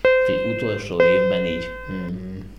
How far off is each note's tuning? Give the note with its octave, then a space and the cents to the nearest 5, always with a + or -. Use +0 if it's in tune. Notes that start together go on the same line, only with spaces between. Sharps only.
C5 -25
C5 -40